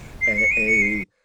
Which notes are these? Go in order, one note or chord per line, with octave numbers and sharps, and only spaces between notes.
C7
C#7
D#7
C#7
C7